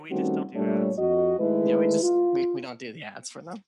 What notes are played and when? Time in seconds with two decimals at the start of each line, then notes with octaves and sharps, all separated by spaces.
0.10 D#3 G3 A3 C4 C#4 F#4
0.55 A#2 G3 A3 D4 C#5
0.98 F2 F#4 D#5
1.39 D#3 G#3 A3 E4 B4
2.02 F4